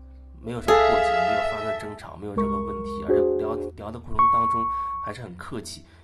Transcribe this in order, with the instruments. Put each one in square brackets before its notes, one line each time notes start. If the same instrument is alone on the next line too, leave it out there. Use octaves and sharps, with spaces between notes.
[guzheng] G#4 [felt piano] A4 [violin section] E5 [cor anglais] F5
[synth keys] C2 G#3 A#4 C#6
D4 F#4 G#4 C5
[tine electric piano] C#6